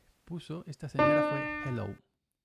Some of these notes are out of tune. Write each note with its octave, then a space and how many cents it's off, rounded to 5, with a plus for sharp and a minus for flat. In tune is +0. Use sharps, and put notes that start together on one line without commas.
D4 +35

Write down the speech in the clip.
puso esta señora fue hello.